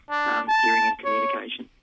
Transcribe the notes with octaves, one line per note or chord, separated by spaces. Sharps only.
D4
A5
C#5